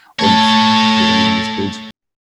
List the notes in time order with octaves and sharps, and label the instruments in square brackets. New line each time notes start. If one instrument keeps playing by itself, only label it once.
[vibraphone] A3 A5 [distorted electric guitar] A4 C#5